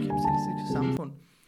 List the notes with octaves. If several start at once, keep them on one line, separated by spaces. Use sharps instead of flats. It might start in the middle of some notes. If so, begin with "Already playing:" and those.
Already playing: D3 G3 A#3
G#5
A5
C3 F3 G#3 C4